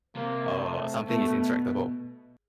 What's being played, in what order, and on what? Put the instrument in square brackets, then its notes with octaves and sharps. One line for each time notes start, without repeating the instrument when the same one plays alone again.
[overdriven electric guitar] C3 [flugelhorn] A#3
[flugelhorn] A3
[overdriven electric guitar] B2 [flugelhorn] A3